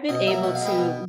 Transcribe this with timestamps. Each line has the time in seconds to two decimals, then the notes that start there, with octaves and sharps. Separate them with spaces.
0.09 B2 D#5
0.27 F#3 A#3 E5
0.44 B2 F#5
0.55 F5
0.62 G#3 B3 G5
0.78 B2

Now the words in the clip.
been able to